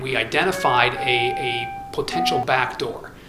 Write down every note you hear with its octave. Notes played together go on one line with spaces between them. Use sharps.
C#5
G5
B3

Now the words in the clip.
we identified a, a potential backdoor.